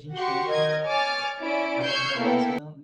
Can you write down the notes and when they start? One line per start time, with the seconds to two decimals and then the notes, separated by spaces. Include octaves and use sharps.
0.14 F#4 G4 F#5 C6 C#6
0.47 A#4 D#5 G#6
0.84 C#5 G#5 D6 F6 A6
1.41 C#4 E4 D5 D7
1.85 C#6 E6 F6 G6 G#6 C7
2.19 A#3 B3 E4 A4 G5